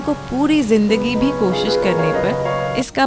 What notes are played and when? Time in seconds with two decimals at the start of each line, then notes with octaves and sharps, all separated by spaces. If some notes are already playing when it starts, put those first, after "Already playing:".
Already playing: C#3 F#3 C#4
0.89 C#3 F#3 B3
1.15 D#4
1.21 C#4
1.52 F4 G#4
1.67 G#4 B4
1.82 A#4 C#5
1.99 C#5 F5
2.13 C#3 F#3 B4 D#5
2.45 C#5 F5